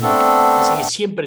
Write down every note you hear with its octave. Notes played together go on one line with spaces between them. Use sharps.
A3 B3 C4 D4 A4